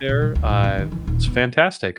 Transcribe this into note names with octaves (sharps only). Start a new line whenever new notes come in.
B2
G3
D2
A2
C4
D#3
E3
D#1
B3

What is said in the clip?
there. Uh, it's fantastic.